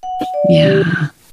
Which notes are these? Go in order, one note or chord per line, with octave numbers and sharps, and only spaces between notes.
F#5
D5
G4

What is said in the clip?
Yeah.